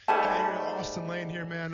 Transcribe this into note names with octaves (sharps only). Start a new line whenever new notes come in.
G#2 G3 A3 A4 G#5 A5